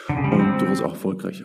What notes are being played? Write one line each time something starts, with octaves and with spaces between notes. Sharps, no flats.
D3
C#3
G3
F3
C4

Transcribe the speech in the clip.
und durchaus auch erfolgreich.